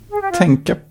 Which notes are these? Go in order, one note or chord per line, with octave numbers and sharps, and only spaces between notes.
G#4
G4
F4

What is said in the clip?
tänka